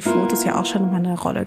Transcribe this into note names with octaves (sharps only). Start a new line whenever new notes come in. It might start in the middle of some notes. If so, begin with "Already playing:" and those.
A#3 B3 E4 F4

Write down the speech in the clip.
Fotos ja auch schon immer eine Rolle